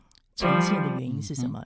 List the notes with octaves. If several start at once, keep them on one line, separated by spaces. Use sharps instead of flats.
F3 G3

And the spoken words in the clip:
呈现的原因是什么？